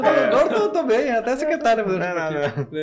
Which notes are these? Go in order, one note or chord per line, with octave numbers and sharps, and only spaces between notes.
C#4 D#4 D5 D#5